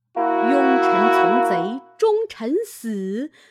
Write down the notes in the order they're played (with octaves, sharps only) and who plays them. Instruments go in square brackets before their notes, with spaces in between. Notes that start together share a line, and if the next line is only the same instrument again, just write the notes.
[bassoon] A#3 [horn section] E4 F#4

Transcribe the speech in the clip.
庸臣从贼忠臣死，